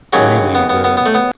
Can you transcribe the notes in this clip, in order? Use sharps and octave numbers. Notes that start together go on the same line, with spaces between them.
D#2 C#3 F#3 C#4
B3
B3
B3
B3
A3
B3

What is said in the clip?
really, the